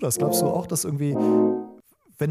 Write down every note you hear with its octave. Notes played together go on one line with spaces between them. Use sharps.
A2 F3 A#3 F4
A#2 A3 C4 D#4 F#4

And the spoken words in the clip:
das? Glaubst du auch, dass irgendwie wenn